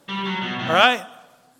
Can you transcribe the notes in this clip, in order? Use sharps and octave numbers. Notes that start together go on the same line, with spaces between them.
G3
F#3
B2
A2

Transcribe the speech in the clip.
All right?